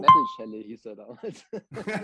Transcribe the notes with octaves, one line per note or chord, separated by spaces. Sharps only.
C6